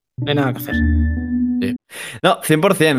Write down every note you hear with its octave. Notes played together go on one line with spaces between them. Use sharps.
B2 D4
D#2 A#3 D4 A6
B3